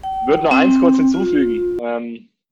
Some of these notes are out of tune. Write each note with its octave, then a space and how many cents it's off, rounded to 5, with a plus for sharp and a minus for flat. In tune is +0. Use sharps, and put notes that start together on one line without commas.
G5 -40
C4 +15
F4 +25